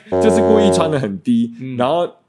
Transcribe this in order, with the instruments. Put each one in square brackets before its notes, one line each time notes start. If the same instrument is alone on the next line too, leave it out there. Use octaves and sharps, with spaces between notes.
[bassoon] F#2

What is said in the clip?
就是故意穿的很低，然后。